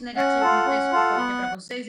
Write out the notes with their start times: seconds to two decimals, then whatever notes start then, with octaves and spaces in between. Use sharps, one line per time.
0.16 C#4 F#5
0.41 F4 A4
0.66 C#4
0.92 F4 A4
1.17 B3